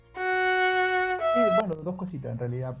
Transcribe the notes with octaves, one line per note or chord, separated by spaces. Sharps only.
F#4
E5